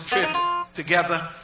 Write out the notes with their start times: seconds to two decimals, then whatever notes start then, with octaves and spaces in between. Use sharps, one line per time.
0.12 B3
0.23 D#4
0.34 F4